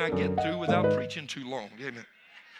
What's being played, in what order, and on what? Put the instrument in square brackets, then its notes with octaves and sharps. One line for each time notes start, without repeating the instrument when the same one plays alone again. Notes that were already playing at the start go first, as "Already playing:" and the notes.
Already playing: [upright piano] A#4
F#2 D3
D#5 F#5
G#2 D#3 D5 F5
B4 D#5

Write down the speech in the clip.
I get through without preaching too long? Amen.